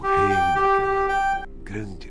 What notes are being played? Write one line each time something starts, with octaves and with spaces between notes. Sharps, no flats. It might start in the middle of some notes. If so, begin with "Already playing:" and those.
G4
G5
G4
G4
G5